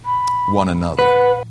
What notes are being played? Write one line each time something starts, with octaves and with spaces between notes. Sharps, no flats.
B5
B4 F#5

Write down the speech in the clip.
one another.